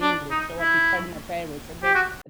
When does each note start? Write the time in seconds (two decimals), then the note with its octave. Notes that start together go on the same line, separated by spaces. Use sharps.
0.02 D4
0.31 D#4
0.61 E4
1.83 G4
1.95 F#4